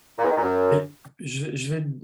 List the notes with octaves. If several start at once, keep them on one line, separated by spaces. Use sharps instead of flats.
A#2
E2
D#3
A#2
F#2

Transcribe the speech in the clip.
Et je, vais,